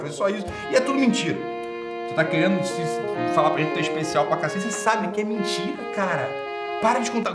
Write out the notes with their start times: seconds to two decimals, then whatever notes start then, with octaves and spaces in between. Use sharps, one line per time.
0.05 A#2
0.16 C#3
0.28 D#3
0.39 F3
0.50 G#3 G#4
0.64 F4
0.73 D#4
0.79 C#4 F4
0.94 A#3
1.09 D#4
1.38 F4
2.18 A#3
2.26 C#4
2.70 A#3
3.03 G#3
3.15 F3 D#4
3.58 D#3 F4
3.70 C#3
3.81 D#3
4.03 F3 G#4
4.15 G#3
4.27 F3
4.46 G#3 C#5
4.91 G#3
5.00 F3
5.11 G#3
5.35 F4
5.79 A#3 G#4
6.01 C#4
6.23 C#4
6.45 F4
6.67 F4
6.80 D#4
6.89 F4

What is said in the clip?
Foi só isso. E é tudo mentira. Tu tá querendo falar pra gente que tu é especial pra cacete. Você sabe que é mentira, cara. Para de contar.